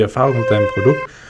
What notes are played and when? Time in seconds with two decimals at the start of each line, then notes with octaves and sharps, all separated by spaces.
0.20 C5